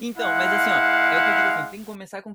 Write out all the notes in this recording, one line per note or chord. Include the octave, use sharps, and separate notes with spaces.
G#3 E4 F5 F#5